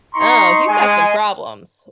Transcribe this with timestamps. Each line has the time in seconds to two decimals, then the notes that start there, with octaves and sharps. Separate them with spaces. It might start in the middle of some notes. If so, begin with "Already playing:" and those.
0.14 D#4 A#5 C6 C#6
0.68 G#3 G#5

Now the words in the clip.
Oh, he's got some problems.